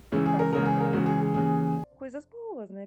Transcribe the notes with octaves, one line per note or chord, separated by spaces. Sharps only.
C#2 C#3 E3 E4
G#4
A#4
C#2 C#3 E3 A#4
G#4
A#4
C#2 C#3 E3 F#4
G#4
G#4
D#2 C#3 E3 G#4